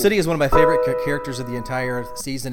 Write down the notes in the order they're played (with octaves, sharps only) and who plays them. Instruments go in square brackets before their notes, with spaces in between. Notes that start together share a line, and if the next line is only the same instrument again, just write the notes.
[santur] B4 D#5 E6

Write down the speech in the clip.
Sooty is one of my favorite characters of the entire season.